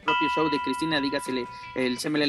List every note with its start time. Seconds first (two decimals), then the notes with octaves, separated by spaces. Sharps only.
0.08 B5 F6 B6 E7 F#7 G7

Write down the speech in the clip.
propio show de Cristina, dígasele, el CML